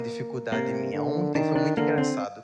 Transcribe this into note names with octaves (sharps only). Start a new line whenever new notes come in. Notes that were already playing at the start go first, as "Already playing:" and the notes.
Already playing: A#3
C3 A#3
D3
D#3 D4
D4
D3 A#3
C4